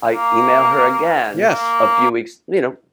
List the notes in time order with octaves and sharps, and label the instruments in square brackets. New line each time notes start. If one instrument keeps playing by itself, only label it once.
[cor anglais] A#3
A#3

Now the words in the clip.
I email her again Yes. a few weeks, you know,